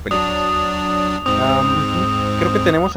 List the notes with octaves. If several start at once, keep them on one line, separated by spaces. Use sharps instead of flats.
F#3 D4 D#6
G#2 C4 D#6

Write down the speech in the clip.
películas. Creo que tenemos